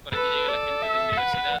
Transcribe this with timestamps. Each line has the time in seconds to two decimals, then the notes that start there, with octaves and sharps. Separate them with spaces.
0.13 A4 B4
0.48 D5
0.82 E5
1.13 A4
1.17 B4 F#5
1.34 B4